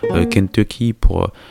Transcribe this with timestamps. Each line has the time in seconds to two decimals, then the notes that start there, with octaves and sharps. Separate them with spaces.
0.03 A#4
0.09 F#3
0.15 A#3